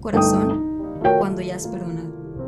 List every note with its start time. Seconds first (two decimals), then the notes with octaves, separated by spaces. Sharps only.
0.13 G1 A3 D#4 G5 D#6
0.51 D#4
1.04 F#4 A#4 C#5 G5